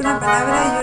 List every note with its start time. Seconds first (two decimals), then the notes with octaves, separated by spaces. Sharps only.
0.04 G#3 C#5 E5
0.21 G#3
0.27 D#5 F#5
0.38 B3
0.50 C#5 E5
0.56 D#4